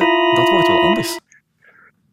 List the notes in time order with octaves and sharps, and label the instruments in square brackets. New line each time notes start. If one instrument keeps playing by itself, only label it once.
[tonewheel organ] E4 F4 A#5 B5 D#6